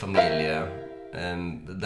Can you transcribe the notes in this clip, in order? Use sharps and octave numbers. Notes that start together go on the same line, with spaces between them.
E4 G4 A#4 E5 F5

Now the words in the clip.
familie, um, der